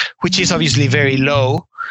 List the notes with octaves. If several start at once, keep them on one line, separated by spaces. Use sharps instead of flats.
F#3
C#4
A#3
A#2
F#3
C#4
A#3
A#2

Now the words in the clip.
which is obviously very low.